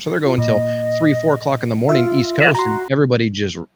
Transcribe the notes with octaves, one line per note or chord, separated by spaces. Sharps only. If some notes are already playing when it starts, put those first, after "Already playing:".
F4
A#2 D#5
F4 E5
F#4 A#5 C6